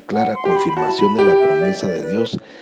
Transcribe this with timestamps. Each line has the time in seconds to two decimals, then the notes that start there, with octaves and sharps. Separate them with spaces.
0.14 F#5
0.35 C6
0.45 G4 C6
0.56 B5
0.69 B5
0.77 F#4 A5
0.98 B5
1.18 G4 G5
1.40 E5
1.60 D5
1.81 D5
2.02 B4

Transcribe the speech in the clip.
clara confirmación de la promesa de Dios